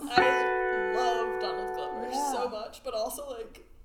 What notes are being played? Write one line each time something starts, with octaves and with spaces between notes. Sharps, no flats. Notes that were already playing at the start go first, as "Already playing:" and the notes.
F#4 A4 B4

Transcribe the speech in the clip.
I love Donald Glover Yeah. so much, but also like